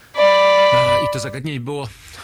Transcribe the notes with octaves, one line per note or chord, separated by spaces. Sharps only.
D5 B5